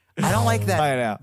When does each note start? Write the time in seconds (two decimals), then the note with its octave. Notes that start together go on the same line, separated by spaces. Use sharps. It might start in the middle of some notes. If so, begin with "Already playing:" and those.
0.24 G#3
0.29 A#2
0.35 G#2